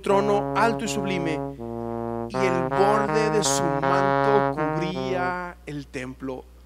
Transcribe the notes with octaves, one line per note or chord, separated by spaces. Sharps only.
C#3
C#3
A#2
C3
C#3
D#3
C#3
C#3
D#3
C3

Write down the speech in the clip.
trono alto y sublime, y el borde de su manto cubría el templo.